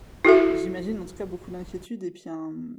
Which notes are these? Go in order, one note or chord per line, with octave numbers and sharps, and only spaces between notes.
E4 F#4 A4 E5